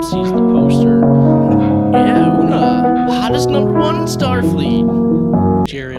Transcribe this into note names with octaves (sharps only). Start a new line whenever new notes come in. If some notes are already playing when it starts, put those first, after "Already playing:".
Already playing: E4
F#3
A#3
C#3
A#3
C#3
D#4
G#2
G#2
B3
E3
E3
B3
B3
B3
B2
G#3
E4
E4
F#2
E3
A#3
A#3
E3
F#2